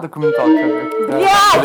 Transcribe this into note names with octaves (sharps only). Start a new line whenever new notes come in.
A#4
D5
D#4
E5
A4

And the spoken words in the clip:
документалка? Как Блядь!